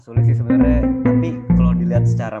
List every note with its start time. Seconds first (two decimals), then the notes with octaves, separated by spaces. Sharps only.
0.17 A#2
0.50 C4
0.61 A#1 B3
0.83 C4
1.05 A#2 B3
1.50 A#1 F3
1.95 A#2